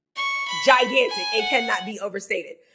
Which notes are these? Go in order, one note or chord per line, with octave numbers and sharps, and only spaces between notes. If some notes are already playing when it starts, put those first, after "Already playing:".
C#6
B5
G#5
F#5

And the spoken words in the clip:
gigantic and cannot be overstated.